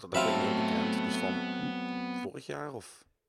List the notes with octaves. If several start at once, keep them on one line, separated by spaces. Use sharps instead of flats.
F#3 A3 B3 C4 F4 E5 A5 B5